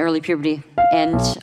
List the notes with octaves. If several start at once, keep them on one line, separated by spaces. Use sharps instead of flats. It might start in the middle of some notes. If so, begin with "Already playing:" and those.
F5
B1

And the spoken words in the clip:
early puberty, and